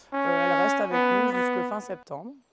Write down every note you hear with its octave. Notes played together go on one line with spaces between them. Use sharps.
C#4
B3
B3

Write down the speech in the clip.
elles restent avec nous jusque fin septembre.